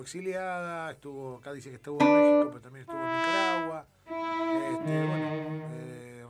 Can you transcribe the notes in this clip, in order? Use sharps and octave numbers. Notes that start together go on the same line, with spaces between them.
D4 B4
E4
E4
D#3